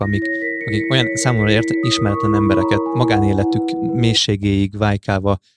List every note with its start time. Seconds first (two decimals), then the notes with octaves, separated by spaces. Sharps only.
0.03 E4 A#6
0.22 C#5 A#6
0.41 A#4 B6
0.61 E4 C#7
0.80 E4 C#7
0.99 C#5 B6
1.18 A#4 C#7
1.38 E4 B6
1.57 E4
1.77 C#5
1.83 D#6
1.96 A#4
2.09 C#6
2.15 E4
2.34 E4 B5
2.54 C#5
2.60 A#5
2.73 A#4
2.86 G#5
2.92 E4
3.11 B4 F#5
3.31 E4
3.50 B4
3.69 E4
3.89 B4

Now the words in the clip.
amik, akik olyan számomra ért, ismeretlen embereket magánéletük mélységéig vájkálva